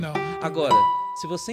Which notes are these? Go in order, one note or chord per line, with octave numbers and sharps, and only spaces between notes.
G4
B5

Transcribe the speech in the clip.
Não, não Agora, se você